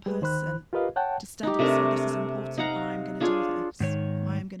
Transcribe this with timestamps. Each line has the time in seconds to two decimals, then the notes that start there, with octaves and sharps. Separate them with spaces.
0.06 G3 G#4 B4
0.21 D2 D#3 C5 B5 F#6
0.73 F4 G4 A#4 B4 D#5 F5
0.96 C#5 F#5 G5 A5
1.43 D#4 G4
1.59 C3 A3 D4 A#4
2.58 D#4 F5 F#5 A#5
3.20 D4 F4 G#4 C#5
3.80 G#2 D#3 C#5